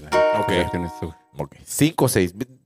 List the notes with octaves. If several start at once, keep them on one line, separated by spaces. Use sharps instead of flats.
D#4 F#4 A#4